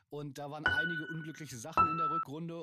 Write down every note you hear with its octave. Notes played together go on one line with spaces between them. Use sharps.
F#6
E6